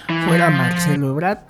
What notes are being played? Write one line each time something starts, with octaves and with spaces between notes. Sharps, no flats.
E3
F3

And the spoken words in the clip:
fuera Marcelo Ebrard.